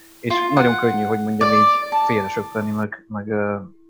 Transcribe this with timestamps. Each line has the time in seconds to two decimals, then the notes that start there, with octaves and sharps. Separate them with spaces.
0.30 F4
0.57 F#5
1.41 D5
1.92 A5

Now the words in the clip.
és nagyon könnyű, hogy mondjam így félresöprenni, meg, meg